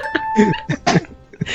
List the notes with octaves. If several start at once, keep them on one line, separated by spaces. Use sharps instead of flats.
A5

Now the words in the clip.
yeah.